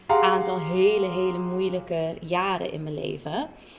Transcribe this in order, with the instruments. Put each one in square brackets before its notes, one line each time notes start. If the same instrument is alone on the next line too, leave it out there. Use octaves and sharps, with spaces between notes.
[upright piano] G4 G#4 F5 F#5 A#5 C6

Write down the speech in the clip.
aantal hele, hele moeilijke jaren in mijn leven.